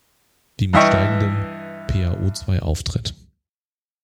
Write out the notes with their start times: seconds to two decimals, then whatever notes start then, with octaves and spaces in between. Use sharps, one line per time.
0.73 G2 E3 D#5 E5 G5 C#6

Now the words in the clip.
die mit steigendem PaO2 auftritt.